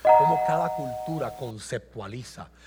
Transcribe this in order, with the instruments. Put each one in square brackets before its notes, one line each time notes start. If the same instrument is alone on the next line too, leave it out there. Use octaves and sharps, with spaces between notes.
[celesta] D#5 F#5 A#5